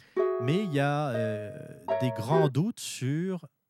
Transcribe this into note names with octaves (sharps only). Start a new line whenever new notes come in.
F#4 G#4 E5
D#5
A#4 C#5 E5 A#5
F#4 G4 B4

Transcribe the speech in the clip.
mais il y a euh, des grands doutes sur